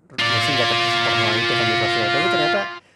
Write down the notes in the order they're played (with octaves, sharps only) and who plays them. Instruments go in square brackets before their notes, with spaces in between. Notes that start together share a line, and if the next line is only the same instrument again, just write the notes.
[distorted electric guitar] F4 D5